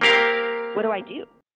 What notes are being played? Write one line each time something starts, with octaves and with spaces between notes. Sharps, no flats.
A#3 C4 G4 A#4 F5